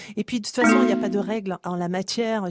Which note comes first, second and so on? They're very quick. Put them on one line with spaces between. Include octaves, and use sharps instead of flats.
D#4 A3 B3 A4 F#4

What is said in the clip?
Et puis de toute façon, il n'y a pas de règle en la matière.